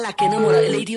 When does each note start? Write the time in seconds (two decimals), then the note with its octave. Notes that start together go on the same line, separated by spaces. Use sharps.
0.19 D#3 G#5
0.38 A4
0.45 D#3
0.50 A4
0.57 B4
0.69 C#4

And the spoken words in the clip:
la que enamora. Lady